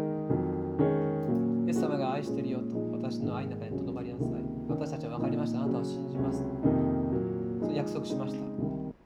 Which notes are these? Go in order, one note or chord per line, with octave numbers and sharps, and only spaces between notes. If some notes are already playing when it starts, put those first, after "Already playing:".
Already playing: D#3 G#3 D#4 A#4
F2 D#3 F#3
D#3 G#3 C#4 G#4 C#5
A#2 F#3 A#3 C#4 F4
F3 G#3 C#4 F#4
A#2 G#3 C#4 F4
A#2 F3 G#3 D#4
G#2 D#3 G#3
C#2 C3 F#3 C#4
C#2 C3 D#3 A#3 F4
D#3 A#3 C#4
A#2 F3 C4 D#4
C#3 F#3 C#4
C#2 C3 F#3 C#4
F2 C3 D#3 A#3 D#4
A#2 F#3 A#3
F3 G#3 D#4 G#4
C#3 G#3 C4 D#4
C2 C3 D#3